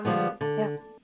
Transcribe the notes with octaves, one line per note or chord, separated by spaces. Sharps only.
D3 F3 G3 B3
D3